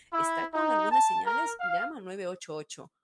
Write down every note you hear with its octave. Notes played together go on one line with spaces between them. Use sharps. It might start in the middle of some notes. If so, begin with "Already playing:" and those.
E4
D#4
A5
A#4
F5